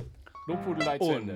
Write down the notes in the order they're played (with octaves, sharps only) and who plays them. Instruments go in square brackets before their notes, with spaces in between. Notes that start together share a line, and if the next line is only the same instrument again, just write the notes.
[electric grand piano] C#6
A1 G3 F5
[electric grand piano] D#2 [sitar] E5